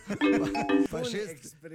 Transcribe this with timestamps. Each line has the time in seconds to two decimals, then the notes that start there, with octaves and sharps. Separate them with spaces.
0.21 D4 D#4 G4 B4
0.55 F5 G#5
0.69 C#4 D4 G4 B4